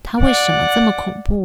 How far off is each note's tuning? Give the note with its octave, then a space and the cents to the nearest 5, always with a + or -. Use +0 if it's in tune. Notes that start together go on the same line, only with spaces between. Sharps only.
D5 +0 F#5 -15